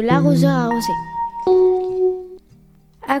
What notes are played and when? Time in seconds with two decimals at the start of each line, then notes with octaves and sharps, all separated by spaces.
0.11 E3
0.71 A#5
1.47 F#4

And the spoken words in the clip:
l'arroseur arrosé. À